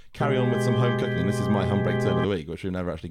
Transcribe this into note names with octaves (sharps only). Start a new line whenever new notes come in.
B2 G#3 G4